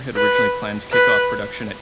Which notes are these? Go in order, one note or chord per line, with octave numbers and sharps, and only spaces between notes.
B4
B4